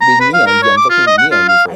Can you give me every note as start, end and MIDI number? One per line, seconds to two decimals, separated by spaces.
0.01 0.16 82
0.20 0.29 71
0.34 0.45 77
0.47 0.61 70
0.63 0.74 73
0.77 0.87 86
0.90 1.06 65
1.07 1.15 75
1.18 1.26 78
1.32 1.48 65
1.48 1.64 77